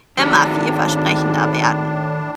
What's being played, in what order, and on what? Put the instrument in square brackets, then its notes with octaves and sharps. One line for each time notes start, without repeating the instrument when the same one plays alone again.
[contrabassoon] G#1 [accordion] A2 D4 [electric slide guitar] D#3 F#4 G4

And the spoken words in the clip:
immer vielversprechender werden.